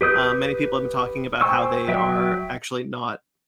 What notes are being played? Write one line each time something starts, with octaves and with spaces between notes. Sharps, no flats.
G4 B4 D#6 G6
C5 G5 G#5 C#6 E6
F#3 E5 G5